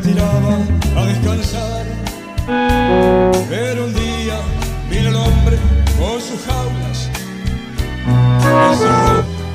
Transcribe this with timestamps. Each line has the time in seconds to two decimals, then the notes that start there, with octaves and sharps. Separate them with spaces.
0.05 F3
0.32 C3
0.49 G#3
0.69 E2
0.84 C#2
0.98 A#2
1.22 F2
2.48 B3 G#5
2.89 F#3
4.47 F1
4.94 C3 G3
5.26 C2 F3
5.64 C#2
8.06 B2
8.43 D#4 C#5
8.80 F2 A#2 A4